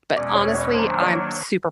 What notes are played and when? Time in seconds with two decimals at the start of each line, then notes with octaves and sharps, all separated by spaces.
0.16 E2 B2 G#3 C#4 D5 D6
0.35 C#5 C#6
0.55 C#5 C#6
0.73 D#3 F#3 A#3 D4 C5 C6
1.02 C#5 C#6